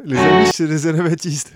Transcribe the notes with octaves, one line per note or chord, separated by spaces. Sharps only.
F#2 D3 F#3 A3 F#4